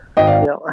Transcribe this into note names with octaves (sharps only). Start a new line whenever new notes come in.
G#1 D#5 G5
D5 F5